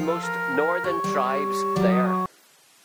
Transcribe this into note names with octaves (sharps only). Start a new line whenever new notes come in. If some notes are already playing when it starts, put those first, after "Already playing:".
Already playing: F3 F4
A4
A#4
G4 C#5
G3 G4
F#3 F#4 D5
D#5
C#5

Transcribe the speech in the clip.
most northern tribes there.